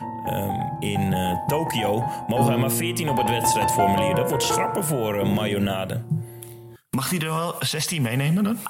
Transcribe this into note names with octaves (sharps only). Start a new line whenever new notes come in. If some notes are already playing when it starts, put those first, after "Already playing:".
Already playing: A2 A#3 A5 A#5
G#5
G5
G#5
G5
G#5
G#5
A5
A#5
A5
F#5
G5
G#5
A#2 F3 A#3 G#5
A5
G#5
A5
A5
A5
F5
C#5
B4
A#4
A#4
A4
A#2 F#3 A3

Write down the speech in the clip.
Um, in uh, Tokio mogen er maar 14 op het wedstrijdformulier. Dat wordt schrappen voor uh, Mayonade. Mag hij er wel 16 meenemen dan?